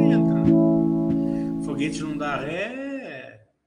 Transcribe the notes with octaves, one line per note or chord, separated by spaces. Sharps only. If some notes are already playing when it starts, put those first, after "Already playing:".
Already playing: E3 A3 C#4 E4
E3 A3 C#4 E4
E3 A3 C#4 E4